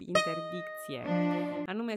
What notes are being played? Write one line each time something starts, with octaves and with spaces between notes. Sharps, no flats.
D#5
F3 D4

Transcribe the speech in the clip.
interdicție. Anume